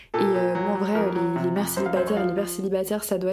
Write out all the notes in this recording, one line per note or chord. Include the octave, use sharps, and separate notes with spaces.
A#2 A4
A#2
F#3
F#3
F2 A#4
F#3
C3
F2
F#2 C5
F5
F#2 C5
C#5
F3 F5
F3